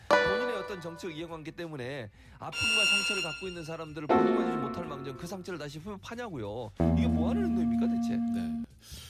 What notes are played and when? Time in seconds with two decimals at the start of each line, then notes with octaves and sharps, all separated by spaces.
0.11 B4 D5
2.55 F6 E7
4.09 A3 A#3 C4 F4 F#4 A4
6.80 E2 A#3